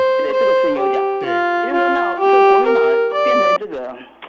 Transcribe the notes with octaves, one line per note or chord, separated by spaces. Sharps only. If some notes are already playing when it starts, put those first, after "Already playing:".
Already playing: C5
C5
G4
F4
F4
G4
A#4
D5